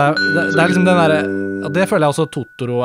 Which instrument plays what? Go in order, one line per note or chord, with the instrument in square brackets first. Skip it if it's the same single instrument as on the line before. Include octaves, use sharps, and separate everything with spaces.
[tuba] G2 [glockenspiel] F#6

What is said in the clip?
det, er, det, det, er liksom den derre og Det føler jeg også Totoro